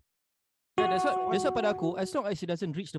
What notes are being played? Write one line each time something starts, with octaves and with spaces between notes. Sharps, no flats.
F#4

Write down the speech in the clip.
Yeah, that's why, So that's why the pada aku, as long as it doesn't reach the